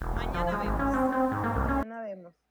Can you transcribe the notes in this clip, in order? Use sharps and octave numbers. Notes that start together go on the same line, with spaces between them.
E1
E1
F3
G#3
G#1
C#4
C4
C4
G#2
A#3
C2
C#4